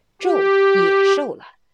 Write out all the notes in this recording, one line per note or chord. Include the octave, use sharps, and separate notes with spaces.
G4